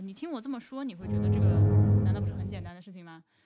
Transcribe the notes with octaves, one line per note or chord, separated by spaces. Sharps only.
G1 E2 G#2